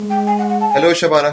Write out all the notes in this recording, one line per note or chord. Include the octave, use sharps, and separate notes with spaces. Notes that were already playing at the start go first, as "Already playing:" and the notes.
Already playing: G#3
G5
G#5
F#5
F#5
A5
G#5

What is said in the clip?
Hello, Shabana.